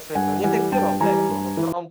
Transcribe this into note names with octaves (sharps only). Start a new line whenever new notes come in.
G2 F#5 G#5
E3 G3 F#5 G#5
G2 G5 A5
E3 G3 G#5 A#5
G2
E3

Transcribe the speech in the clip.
своей половине. Это и в первом тайме было, но в втором